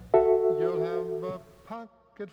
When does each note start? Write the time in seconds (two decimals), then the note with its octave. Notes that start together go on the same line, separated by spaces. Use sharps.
0.14 F#4 A4 E5